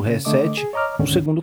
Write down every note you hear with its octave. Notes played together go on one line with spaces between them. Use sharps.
C#3
D3 A3 D#5 D6
G#4
C#5 D#5 A#5 D6 F6
D2 G#2 D3 D#3 C#4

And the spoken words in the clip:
reset, um segundo